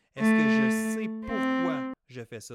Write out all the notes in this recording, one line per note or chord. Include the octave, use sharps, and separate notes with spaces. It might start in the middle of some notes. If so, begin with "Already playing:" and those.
A3
C4